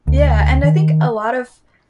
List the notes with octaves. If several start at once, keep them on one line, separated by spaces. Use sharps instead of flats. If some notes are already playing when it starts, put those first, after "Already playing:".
D2
D#3